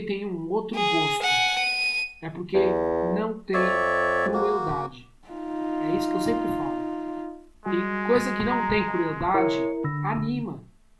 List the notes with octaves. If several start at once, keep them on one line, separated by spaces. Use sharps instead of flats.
G#4
F#5 G#5
D#7
E2
F2 C#5 D5 E5
A#3 F#4
D#4 F4
G3 G#3 F#4 G#5
A#5
E4 A#4 C#5 C#7
D3 B5 E6 A#6